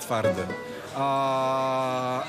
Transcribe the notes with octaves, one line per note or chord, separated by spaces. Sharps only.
F#3 B3 E4 C#5
C#5
B4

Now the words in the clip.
twardy. A,